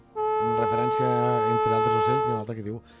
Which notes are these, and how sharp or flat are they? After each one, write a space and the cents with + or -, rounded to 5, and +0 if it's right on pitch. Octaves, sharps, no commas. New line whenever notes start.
A4 -25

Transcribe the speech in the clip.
en referència entre altres ocells, hi ha un altre que diu